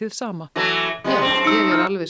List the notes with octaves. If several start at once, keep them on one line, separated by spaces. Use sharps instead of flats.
E3 F#3 A3
G3 G#3 B3
F#2 A2 C4
D#4 E6 C#7
F6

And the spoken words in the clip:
til sama. Já, ég er alveg